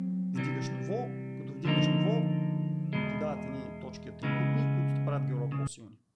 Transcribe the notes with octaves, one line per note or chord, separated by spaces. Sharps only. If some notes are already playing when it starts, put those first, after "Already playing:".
Already playing: F#3 C4
C3 E3 G3
D3 F3 A#3 D#4
E2 B2 G#3
C#3 E3 G#3 B3
C#3